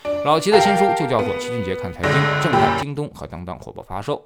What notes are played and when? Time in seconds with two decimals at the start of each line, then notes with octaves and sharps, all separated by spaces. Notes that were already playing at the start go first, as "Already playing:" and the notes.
0.05 D4
0.52 G4 A#4 F5 G5 A5
1.19 B3
2.03 G1 C#2 D3 A#6
2.53 F#2 A#2 G4 G5 B5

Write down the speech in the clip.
老齐的新书就叫做《齐俊杰看财经》，正在京东和当当火爆发售。